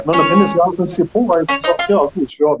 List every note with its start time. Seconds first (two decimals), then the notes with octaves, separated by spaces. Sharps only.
0.13 C#4 C#5
1.49 C#4 C#5
1.64 D#4 D#5
1.79 F4 F5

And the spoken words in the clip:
Und dann am Ende des Jahres ins Depot rein und sage, ach ja, gut, ja,